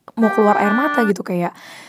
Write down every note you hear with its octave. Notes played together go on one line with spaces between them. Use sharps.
G4
D4